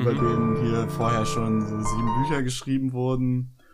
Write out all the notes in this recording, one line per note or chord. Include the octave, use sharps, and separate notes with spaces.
G1 F2 D3 F3 A3 D6
D6
C6
A#5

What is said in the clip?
über den hier vorher schon so sieben Bücher geschrieben wurden